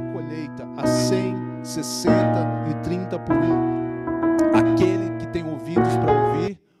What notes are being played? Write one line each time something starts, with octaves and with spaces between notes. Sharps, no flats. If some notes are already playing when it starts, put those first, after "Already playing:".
Already playing: B2 E4
B2 D#4
A#2 D#4
B2 E4
F#4
E4
E4
D#4
A#2 E4
A#2 F#4
G#4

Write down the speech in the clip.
colheita, a cem, sessenta e trinta por um. Aquele que tem ouvidos para ouvir,